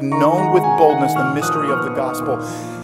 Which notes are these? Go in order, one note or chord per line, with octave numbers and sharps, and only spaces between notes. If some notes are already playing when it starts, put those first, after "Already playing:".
Already playing: D#4
D#3 A#5 C#6
G#3 F#5 A#5
C#4 G#5
D#3 F#5
A#2 C#6 F6
F3 D#6 F#6
B3 C#6 F6
D#4
A#2
F3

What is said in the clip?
known with boldness the mystery of the gospel.